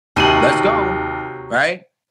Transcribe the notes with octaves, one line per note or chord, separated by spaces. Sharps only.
D#2 C3 F#3 C6 D#7 F#7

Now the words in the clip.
Let's go. Right.